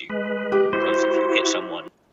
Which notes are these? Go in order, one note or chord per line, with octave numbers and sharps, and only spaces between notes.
G#3 B4
G4
E4 F#4 C5